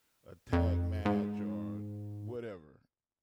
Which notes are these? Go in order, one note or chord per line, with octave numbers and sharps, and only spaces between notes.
F2
G#2